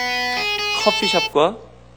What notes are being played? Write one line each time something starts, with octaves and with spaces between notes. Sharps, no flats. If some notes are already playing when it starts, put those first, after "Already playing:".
Already playing: B3
G#4
G#4
A4
A4